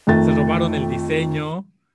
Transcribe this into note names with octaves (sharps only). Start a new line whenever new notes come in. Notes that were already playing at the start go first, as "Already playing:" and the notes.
F2 D#3 A3 A6